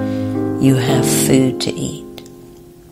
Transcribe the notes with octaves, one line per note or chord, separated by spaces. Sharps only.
D3 A3 E4 G4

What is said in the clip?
You have food to eat.